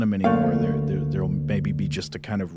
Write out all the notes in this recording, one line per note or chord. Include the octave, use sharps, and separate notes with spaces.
D2 A3 A#3 F5